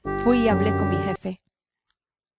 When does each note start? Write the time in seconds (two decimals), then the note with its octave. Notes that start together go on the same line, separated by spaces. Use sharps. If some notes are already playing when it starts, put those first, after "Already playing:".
0.05 G1 G4
0.51 F#2 D3